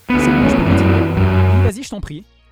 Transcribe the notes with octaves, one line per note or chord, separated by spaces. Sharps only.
D2 B3
A1 G#3 C4 C#4
F#2 E3
F#2